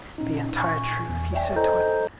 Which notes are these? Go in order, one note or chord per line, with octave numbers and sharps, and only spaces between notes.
A#2 C#4 D#4
A#2 G#5 C#6
E2
C#5 D5 E5 G5 G#5
E4 A4 C5 D#5 A#5 G6